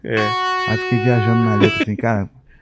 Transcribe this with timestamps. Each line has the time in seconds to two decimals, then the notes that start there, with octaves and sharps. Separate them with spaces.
0.18 F#4
1.60 E4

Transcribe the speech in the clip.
É. Aí eu fiquei viajando na letra, assim, cara,